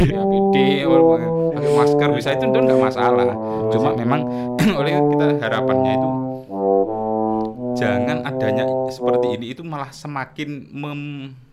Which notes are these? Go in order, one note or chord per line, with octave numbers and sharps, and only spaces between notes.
G3
E3
E3
D3
C3
B2
A2
B2
D3
C3
G2
A2
B2
C3
B2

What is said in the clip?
pakai APD, oh, pakai masker bisa itu itu nggak masalah. Itu Cuma memang oleh kita harapannya itu jangan adanya seperti ini itu malah semakin mem-